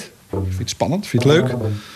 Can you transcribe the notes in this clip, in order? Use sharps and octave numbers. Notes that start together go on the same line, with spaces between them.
F#2
A#2
A#2
B2
A#2
G#2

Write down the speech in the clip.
Vind je het spannend? Vind je het leuk?